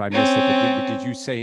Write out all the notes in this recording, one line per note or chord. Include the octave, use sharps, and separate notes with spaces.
C4 C#4